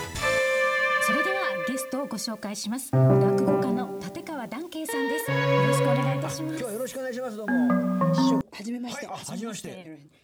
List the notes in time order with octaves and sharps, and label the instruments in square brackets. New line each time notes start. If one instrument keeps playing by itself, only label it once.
[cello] C5 D5
[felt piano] C3
G3
G3
[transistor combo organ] A#4
[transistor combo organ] C#3 [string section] B4 C#5
[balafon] B3
F#3
E3
C4